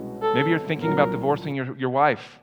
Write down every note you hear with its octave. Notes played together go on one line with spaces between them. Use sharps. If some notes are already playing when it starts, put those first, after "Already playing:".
Already playing: C2 B2 G#3 C#4 F#4
A4
C2 A#2 F#3 A#4